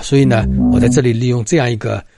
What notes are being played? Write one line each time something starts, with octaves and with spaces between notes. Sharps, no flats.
G3
C2
B3
C3